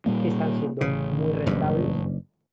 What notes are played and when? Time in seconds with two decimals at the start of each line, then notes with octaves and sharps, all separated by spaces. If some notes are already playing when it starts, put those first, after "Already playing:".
0.06 A#2 G3 A#3
0.81 A1 C#3
1.46 F#1 G2